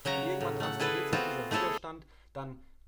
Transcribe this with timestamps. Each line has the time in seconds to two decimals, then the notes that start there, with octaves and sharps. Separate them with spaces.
0.05 C#3 F#3 C#5 A#5
0.41 A2
0.60 A3 F#5
0.80 E4 G#4 A4 B4
1.13 B3 C4 F4 F#4 C5
1.51 A3 E4 G#4 A4 C#5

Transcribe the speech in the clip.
Und irgendwann transformiert sich dieser Widerstand dann